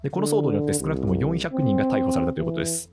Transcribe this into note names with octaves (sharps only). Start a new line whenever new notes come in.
D3
C2
C4
E3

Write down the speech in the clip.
で、この騒動によって少なくとも400人が逮捕されたということです。